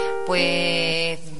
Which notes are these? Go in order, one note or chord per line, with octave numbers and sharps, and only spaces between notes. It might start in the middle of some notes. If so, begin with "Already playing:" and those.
Already playing: G4 A#4
C#4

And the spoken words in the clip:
pues